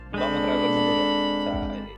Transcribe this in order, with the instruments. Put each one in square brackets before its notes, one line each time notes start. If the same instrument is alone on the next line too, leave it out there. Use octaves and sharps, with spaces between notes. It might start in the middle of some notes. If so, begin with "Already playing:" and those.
[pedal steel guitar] G#3 C4 [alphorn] D4 [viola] A4 B5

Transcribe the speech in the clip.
vamos a traerlo al mundo real. O sea,